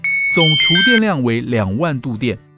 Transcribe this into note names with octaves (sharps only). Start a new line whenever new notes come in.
C#7
G7
C7
G6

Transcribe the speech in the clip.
总储电量为两万度电。